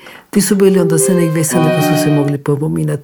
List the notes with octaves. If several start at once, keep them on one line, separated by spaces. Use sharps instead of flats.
G4
C5
B2 F3 F#4 D#5 G5
D3